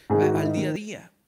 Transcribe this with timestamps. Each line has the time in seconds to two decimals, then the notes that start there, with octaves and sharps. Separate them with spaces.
0.10 G#2 D#3 G#4
0.22 F#4
0.33 E4
0.45 D#4
0.57 D#3